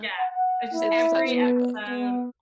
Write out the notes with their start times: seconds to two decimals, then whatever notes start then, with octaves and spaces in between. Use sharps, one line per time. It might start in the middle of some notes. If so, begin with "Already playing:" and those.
0.17 F#5
0.73 E4
1.25 B3
1.87 B3